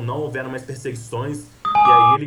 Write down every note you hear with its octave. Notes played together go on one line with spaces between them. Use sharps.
D#6
G#5
D6